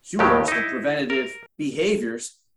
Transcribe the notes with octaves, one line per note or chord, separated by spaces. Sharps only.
D#2 A2 D#3 F#3 G4
D#4 E4
A#4